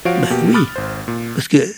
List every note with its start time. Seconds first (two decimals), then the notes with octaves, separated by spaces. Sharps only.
0.05 F3 F#4 C#5 F5 D7
0.30 B2 A#3 G4
0.54 B5 D6 D#6 F6 F#6 A6
0.76 G#1 C5
1.08 A#2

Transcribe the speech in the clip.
Ben oui. Parce que